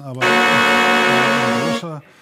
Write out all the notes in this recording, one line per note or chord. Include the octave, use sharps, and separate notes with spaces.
D2 F#3 A#3 F#4 C#5